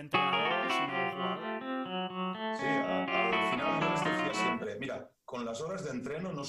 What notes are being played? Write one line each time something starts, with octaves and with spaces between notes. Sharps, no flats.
F#3 F#4 G#4
G#4 A#4
A3
F#4
F4 G4
C4
E4 F#4
F#3 F4 G4
F#3
A3
C4
F#3
F#3
A3
C#4
F#3
F#3 F4 G4
A3 E4 F#4
E4
C#4 D#4
F#3 D4 E4
F#4
F#3 D#4 F4
F4
A3 E4 F#4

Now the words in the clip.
entrenador, sino de jugador. Sí, al final yo les decía siempre, mira, con las horas de entreno no es